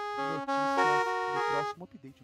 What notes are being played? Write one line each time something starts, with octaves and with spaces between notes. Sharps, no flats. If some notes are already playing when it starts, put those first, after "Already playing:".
Already playing: G#4
C#4
C#4
F#4 A#4
F#4
G#4